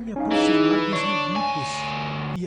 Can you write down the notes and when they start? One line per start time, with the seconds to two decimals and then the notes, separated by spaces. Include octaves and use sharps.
0.16 C#4 D#4 F5
0.31 E3 D#4 G#4
0.93 D4 C#5 C#6
1.35 D2 G#5